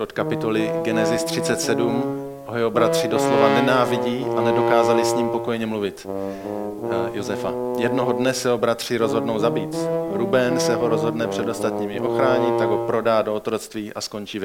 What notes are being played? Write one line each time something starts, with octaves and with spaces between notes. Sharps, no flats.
D#3
E3
E3
E3
C#3
E3
C#3
B2
A#2
G2
G#2
A#2
B2
C#3
D#3
E3
G3
E3
D#3
G2
G#2
A#2